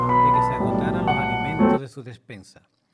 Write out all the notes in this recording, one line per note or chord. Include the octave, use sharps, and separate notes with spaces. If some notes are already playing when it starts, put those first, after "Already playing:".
Already playing: B1 B2 F#3 B3 C6
B5
A5
B1 A2 G3
F#5
F#3 A3 C4